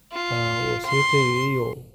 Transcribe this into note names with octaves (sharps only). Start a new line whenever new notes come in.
F4
C6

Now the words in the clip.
呃，我其实对于有